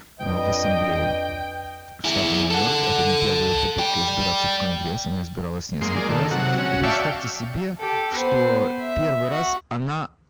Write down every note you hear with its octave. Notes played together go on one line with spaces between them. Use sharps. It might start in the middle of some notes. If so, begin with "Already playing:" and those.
F2 D4 B4 D#5 G5
E4 G#4
A4 F#5
D5 G5
F#2 G#3 A#3 C6
G#4 A#4 D5
D#3 A4
C3 F#3 F#5
C#4 F#4
D5 E5 F5 G5 A5 C#6
G4 A4
B3 C5
E5
F#4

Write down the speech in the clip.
э, в ассамблее штата Нью-Йорк. Это не первая попытка избираться в Конгресс, она избиралась несколько раз. И представьте себе, что первый раз она